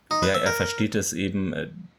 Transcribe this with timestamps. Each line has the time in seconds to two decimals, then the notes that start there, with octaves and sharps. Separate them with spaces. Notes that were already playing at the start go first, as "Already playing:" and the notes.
0.11 D#4
0.23 B4
0.35 E5
0.46 A#4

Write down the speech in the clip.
Ja, er versteht es eben, äh,